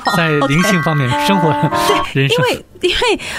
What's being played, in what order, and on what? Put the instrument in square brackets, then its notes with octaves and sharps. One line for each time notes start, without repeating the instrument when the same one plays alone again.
[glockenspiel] D#6 F6 A#6
C#6 G6 B6
[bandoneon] D4
G3 D#4 F4
[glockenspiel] C#6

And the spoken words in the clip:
在灵性方面生活。对，因为因为